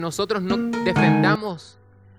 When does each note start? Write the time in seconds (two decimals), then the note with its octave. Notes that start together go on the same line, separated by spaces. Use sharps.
0.50 A#3
0.73 A#4
0.96 D3 D#3 G#3 D#4 G#5 A5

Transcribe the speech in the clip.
nosotros no defendamos